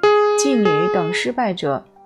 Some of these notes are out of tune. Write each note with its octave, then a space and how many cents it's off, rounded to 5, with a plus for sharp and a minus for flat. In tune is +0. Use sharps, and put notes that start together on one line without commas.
G#4 +5
G#4 +20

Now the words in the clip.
妓女等失败者